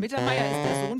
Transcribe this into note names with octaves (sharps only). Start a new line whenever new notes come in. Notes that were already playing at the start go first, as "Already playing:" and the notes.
B2
C3
C#3
D3
C3
C#3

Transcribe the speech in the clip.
Mittermeier ist der Sohn